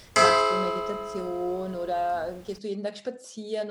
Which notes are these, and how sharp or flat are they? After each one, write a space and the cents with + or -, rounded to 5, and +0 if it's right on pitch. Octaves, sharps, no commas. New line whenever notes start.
E4 +0 G#4 +30 C5 +0